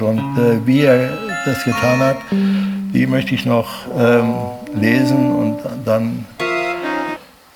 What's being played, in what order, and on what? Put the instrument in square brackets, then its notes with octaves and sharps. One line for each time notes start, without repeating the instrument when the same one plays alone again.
[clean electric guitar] C#3
[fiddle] C#4 E6
[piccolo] F5 [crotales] A6
[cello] D2 A#4 [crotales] C#6 D#7
[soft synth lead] G3
[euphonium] B2
D4
[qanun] F3 A#4 C#6 [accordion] E5 F5 D#6
[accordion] C#4 [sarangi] D#4